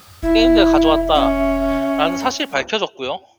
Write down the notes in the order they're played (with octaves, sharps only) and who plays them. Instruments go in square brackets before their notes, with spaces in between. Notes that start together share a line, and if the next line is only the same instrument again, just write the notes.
[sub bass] E1 [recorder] E4 [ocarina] E5
[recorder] C#4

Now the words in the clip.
게임들 가져왔다 라는 사실이 밝혀졌고요.